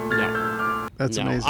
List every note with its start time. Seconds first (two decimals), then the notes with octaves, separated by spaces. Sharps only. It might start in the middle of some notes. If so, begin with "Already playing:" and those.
Already playing: A#2 A3
0.11 F6 A6
0.35 E6 G6
0.59 D6 F6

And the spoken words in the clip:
No. That's no, amazing.